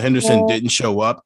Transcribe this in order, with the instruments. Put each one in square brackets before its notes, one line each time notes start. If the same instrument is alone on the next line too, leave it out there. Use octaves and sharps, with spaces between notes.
[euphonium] A3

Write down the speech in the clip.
Henderson didn't show up.